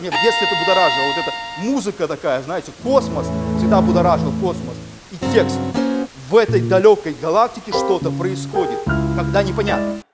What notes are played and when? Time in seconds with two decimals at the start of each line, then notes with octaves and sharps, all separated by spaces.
0.12 F5 A#5
2.77 E2 A2 E3 A3 C#4
5.22 G2 C#3 F#3 C4 F#4
5.74 A#3 B3 C#4 F#4 G#4 C5
6.48 A#2
7.72 C4 G4 A#4 F5 B5
8.01 C#3
8.53 G4 G#4 A#4 G5
8.86 C#2 E4 F6
9.67 G#3 E4 D5 A6 E7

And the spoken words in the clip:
Меня в детстве это будоражило. Вот эта музыка такая, знаете, космос, всегда будоражил космос. И текст. В этой далекой галактике что-то происходит. Когда непонятно.